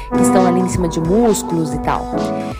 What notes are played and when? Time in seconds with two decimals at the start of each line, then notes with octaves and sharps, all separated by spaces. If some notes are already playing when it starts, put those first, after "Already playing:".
0.12 E2 B2 G3 A#3 B3
1.63 B3
2.12 A2 E3 G#3 C#4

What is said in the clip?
que estão ali em cima de músculos e tal.